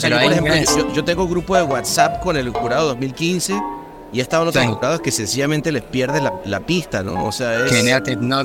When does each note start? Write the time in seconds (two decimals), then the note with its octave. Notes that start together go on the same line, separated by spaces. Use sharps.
0.21 A3 D4 E4
0.67 C4 D4 A4
1.54 F5
1.71 F#4
1.99 F5
2.55 A#3
3.51 D4 D#4 F#5 A#5 C#6
4.31 F#5
4.58 G#4 A#4 C5 G#5 A5
4.99 E4
5.40 F#4
6.07 D#4 C5 C#5 E5 A5 A#5
7.16 G#5
7.54 B4 D#5 F6 F#6
7.94 G2